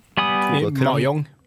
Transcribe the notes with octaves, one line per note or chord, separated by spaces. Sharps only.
G3 B3 G#5 B5 D#6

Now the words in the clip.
tok og krang- Mayong.